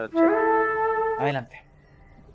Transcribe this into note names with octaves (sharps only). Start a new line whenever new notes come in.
E4
G#4
A4